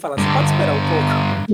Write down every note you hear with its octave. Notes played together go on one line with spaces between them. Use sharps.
G2 D3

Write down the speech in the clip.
fala: Você pode esperar um pouco?